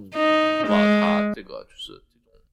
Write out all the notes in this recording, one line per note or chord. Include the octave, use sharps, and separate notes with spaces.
D#4
G#3